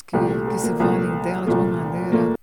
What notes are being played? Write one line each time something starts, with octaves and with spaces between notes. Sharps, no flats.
C2 A#2 A3 G4
A3
A3
A#3
C2 A#2 A3
C2 A#2 A3
A#2 A3 A#3